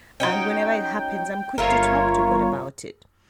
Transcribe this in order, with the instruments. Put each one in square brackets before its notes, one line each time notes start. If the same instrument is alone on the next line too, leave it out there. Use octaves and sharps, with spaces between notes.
[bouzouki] C#4 D#4 F#4 [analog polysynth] G5
[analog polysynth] G1 F4 C#5 [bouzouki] A#3 E4 A#4